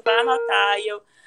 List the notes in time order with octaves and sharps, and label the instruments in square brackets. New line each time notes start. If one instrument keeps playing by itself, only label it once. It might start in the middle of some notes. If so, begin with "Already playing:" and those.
[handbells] A#4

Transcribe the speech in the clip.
vai anotar. E eu,